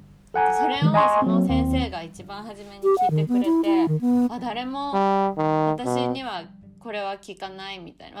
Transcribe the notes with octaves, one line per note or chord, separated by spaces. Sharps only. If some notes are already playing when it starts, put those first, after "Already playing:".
A4 F#5 G#5 A#5
D#3 E3 G#3
D#5 G#5 A#5 C6 C#6
F#3 A#3 C4
D#2 C4
G4
F#5
D#3
B3
E4
E4
D#3
B3
G3
D#3
B2